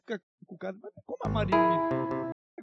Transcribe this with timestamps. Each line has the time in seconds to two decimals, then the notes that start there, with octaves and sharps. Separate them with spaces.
1.25 G#1
1.52 E4 G#4 A#4
1.91 C3
2.11 C3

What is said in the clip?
fica encucada, mas como amar inimigo? É